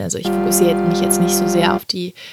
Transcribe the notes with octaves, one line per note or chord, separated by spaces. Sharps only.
G3 F4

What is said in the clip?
Also ich fokussiere mich jetzt nicht so sehr auf die